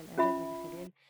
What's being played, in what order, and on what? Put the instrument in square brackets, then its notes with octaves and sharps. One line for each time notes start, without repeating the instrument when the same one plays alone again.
[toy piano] C#4 F4 E5 B5